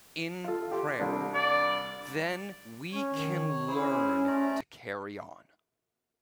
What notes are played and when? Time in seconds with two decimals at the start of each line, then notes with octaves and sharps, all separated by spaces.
0.44 F4 A4
0.71 G4 C6
0.99 C2 D4
1.34 D5
2.92 C#4 C#5
3.14 D#3
3.68 C#4 E4 G#4 C5
4.27 A3 D5 A#5